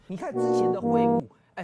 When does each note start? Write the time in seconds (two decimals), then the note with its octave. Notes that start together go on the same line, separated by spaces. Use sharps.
0.32 B2 A#3 D4 F#4
0.81 G2 E3 A#3